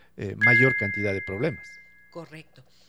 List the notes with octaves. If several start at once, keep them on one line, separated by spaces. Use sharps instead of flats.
G#6 C7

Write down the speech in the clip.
eh, mayor cantidad de problemas. Correcto.